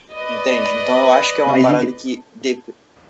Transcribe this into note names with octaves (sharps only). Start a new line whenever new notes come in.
B4 D5 D#5